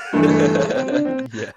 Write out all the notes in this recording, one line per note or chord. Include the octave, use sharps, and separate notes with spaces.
G2 E3 A3
A3
C4
D4
C4